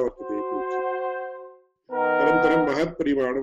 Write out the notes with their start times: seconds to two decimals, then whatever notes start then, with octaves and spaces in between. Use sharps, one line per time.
0.19 F#4 C5
1.92 D#3 B3 A#4